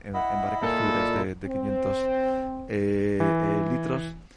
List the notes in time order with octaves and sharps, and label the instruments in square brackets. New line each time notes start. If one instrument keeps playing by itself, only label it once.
[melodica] E4 D#5 B5 [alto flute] F#5
[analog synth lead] A#2 [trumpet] A4 [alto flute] A#4
[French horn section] C4
[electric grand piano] E3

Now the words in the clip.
en, en barricas Fudrex de, de 500 eh, eh, litros